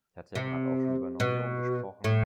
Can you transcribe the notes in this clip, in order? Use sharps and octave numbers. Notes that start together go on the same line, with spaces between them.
C3
B2
A2